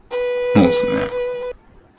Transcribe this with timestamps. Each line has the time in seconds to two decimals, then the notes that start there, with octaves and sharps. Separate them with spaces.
0.12 B4
1.11 B4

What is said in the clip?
そうですね。